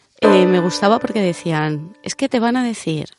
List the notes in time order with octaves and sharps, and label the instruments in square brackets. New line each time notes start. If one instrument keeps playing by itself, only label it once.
[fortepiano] D4 A4 B4 C5 D#5